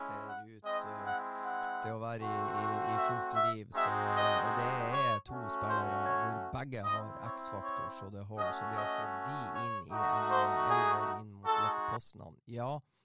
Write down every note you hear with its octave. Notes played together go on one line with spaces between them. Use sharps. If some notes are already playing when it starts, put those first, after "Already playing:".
Already playing: G#3 C#4 E4
F#5
G#3 C4 E4 D#5
F#5
F#5
A3 C4 F#4
E5
E5
G#3 C4 D#4 F#4 E5
D#5
C#5
A3 C#4 F#4
C5
C#5
C4 E4 D#5
C#5
C#5
A3 C#4 F#4 D#5
D#5
C#5
A3 D#4 F#4
C5
G#4
G#3 D#4 F#4 A4